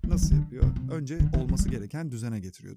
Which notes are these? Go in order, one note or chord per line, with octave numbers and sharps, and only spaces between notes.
A3
F#3
D#3
D3
C3
C3
D3
D#3
F#3
G3
A3